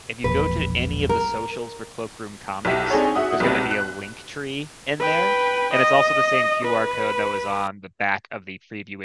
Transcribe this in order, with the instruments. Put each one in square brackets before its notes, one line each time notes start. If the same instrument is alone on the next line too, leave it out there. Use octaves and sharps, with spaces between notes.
[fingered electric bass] E1 A#1 [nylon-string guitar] B4
[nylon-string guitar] A#4
[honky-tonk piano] B1 E4 G4 B6
C4 D4 D#4 G#4 A4 C#5
F#4 E5 F#5 D#6
B1 G3 C4 G4 B4
F#6
[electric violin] B4 G5
D#5
B4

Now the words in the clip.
If you go to any of the socials for Cloakroom Comics, there's going to be a link tree in there. And it's also the same QR code that was on the back of the preview